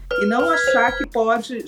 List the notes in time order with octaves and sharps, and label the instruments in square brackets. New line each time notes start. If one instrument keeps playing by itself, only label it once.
[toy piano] B4 [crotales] F6
[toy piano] B4
[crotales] G#6 B6
[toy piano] C5